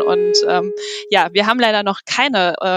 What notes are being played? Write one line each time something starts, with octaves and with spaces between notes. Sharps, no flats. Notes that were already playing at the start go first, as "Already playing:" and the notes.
Already playing: G#4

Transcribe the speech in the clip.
Und ähm, ja, wir haben leider noch keine